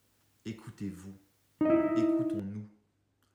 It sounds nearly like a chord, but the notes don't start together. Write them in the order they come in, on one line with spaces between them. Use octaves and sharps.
D#4 D#5 E4